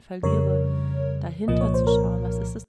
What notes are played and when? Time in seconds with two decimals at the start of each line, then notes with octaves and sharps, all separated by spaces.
0.23 F2 C#3 G3 A#4 C#5
1.48 C2 A#2 F3 A#3 D#5
1.61 C#5
1.74 C5
1.87 A#4 C#5